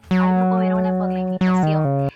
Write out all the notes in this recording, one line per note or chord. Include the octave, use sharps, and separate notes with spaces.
F#3
F#3
D#3
C#3